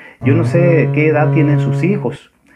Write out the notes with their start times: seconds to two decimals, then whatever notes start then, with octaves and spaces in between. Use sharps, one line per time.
0.22 A#2
0.51 C#3
1.11 C#3